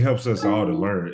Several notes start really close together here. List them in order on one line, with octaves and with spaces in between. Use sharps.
C#5 A#4 D#4 F5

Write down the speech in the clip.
helps us all to learn.